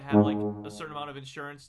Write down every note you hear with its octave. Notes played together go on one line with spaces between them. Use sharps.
G#2